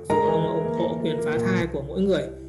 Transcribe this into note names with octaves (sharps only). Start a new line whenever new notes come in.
G#3 A#4 A#5
E3
E3
A#3
E3
E3
A#3
A#2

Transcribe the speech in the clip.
dù ông ủng hộ quyền phá thai của mỗi người,